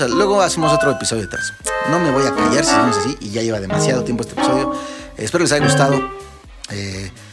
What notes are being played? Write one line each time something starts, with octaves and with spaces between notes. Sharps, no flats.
C4
E5 G5 C6
F#6
G6
A4 C5 D#5
C#4 G#4
A3 B3 D#4 A#4 D#5 C#6
E4
C#4 D4 E4 F#5 A5 A#5
G#4 A4
D#3 G#3
C4 C#4 D#4 D5 C#6
D3 C4 C#5 G6
G4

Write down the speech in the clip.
a, luego hacemos otro episodio detrás. No me voy a callar si seguimos así y ya lleva demasiado tiempo este episodio. Eh, espero les haya gustado. Eh,